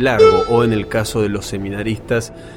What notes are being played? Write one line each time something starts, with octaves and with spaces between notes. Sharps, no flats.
A4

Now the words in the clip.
largo. O en el caso de los seminaristas